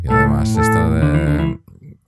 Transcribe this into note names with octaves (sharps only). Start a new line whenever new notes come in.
A2 A4
A4
D3
E3
D3
E3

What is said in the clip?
Y además, esta